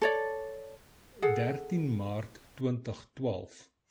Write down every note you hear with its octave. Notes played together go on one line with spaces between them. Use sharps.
A4 C#5 D5
G#4 A4 F#5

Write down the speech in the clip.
13 Maart 2012.